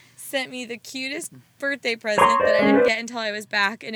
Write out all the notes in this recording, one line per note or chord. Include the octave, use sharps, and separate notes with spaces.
C#5 A#5 C6 C#6 D#6
C5 D5 D#5
G#3 C#4
B4 C5 D5 E5